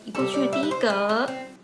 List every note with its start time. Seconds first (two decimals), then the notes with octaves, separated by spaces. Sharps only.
0.15 C3 G3 A4
0.34 D5
0.53 E5
0.63 B4
0.71 C5
0.90 B4
1.09 D4
1.28 C4